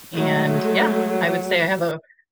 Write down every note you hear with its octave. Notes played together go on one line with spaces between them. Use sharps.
F#3 G#3 A3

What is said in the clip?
And yeah, I would say I have a,